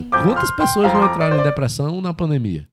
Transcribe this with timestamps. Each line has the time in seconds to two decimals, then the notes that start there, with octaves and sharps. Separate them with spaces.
0.12 F2 F3 D6 G6
0.36 C6 F6
0.60 G5 C6
0.84 F2 F3 F5 A#5
0.95 C6
1.02 A#5 D6
1.20 D5
1.31 C5
1.38 D5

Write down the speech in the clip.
Sim. Quantas pessoas não entraram em depressão na pandemia?